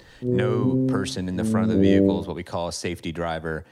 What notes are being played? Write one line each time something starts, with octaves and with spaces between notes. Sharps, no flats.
B2
C3
A2
G2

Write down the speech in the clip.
no person in the front of the vehicle is what we call a safety driver.